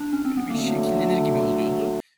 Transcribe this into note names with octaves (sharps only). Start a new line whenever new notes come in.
D4
C#4
C4
B3
D3 F#3 A3 A#3